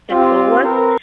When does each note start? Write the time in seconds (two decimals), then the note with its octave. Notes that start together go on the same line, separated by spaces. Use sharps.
0.11 C4 F4 G4
0.62 C4 A#4 B4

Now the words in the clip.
pessoas.